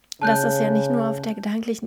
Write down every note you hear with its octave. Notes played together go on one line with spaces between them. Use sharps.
C#3 A5 F#6 G6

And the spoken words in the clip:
dass das ja nicht nur auf der gedanklichen